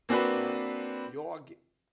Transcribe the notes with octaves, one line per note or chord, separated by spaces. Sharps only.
A#3 C4 D4 F#4 B4